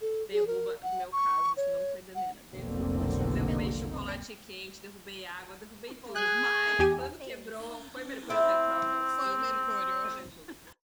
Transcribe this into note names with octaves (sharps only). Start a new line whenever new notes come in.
A4
G#4
A#4
F#5
C#6
C#5
F#5
F1 B1 B2 D3 A#3 C4
G#4 F#6
E2 G4 G#5
C4 E4 D5